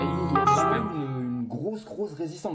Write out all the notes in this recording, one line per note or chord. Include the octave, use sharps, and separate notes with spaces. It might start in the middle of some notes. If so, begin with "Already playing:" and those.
Already playing: F2 C#3 E3 C#4 F4
G4
G#4
E4 G4